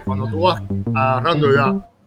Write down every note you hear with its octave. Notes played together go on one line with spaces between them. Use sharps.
G2
A2
G2
A2
G2
G2
A#2
A2
A#2
D3
A#2
A#2
G3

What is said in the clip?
Cuando tú vas agarrando edad,